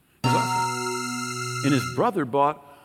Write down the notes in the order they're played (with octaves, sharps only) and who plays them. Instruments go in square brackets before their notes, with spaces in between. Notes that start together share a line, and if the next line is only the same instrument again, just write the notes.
[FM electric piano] B2 F#4 [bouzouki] A#5 [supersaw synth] E6 F6 C7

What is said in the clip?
his offering. And his brother bought